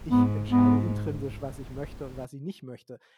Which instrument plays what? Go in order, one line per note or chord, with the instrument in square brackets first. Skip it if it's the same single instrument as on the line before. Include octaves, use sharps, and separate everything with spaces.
[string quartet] G#2 [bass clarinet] B3
[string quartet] G#2 [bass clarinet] B3